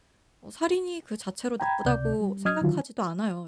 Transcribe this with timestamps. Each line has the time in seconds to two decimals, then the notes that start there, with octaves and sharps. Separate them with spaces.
1.60 G5 A#5 B5 G#6
1.85 C#2 C3 D5 G6
2.21 G3
2.45 F#3 D#5 D#6 F6 G#6
2.61 D3 D#3 F#3 F4